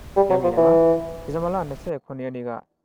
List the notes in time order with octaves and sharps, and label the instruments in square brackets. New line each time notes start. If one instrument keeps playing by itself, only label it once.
[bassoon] G3
F#3
F3
E3